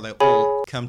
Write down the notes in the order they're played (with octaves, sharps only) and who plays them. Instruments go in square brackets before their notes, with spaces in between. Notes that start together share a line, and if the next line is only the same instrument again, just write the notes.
[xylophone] G#4 C#5 G#5 B5